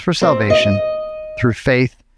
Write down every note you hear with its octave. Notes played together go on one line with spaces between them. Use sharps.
C4
D#5